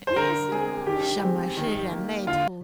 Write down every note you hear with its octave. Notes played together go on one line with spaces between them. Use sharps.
C5
D3 A#4
G#3 C4 G#4
D#3 G4
G#3 C4
D#3
A#3
D3 F4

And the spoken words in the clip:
你也是六二人？什么是人类图？